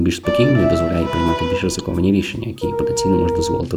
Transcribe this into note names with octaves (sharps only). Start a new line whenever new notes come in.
D5
E5
B4
A#4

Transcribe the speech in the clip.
більш спокійною і дозволяє приймати більш ризиковані рішення, які потенційно можуть дозволити